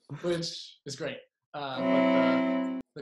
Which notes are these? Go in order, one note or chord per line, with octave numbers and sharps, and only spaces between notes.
F#3 C4 E4